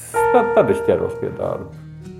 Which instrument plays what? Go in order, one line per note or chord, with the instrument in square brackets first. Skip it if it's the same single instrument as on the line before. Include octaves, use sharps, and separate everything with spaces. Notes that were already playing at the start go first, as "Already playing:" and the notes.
[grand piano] A#4 A5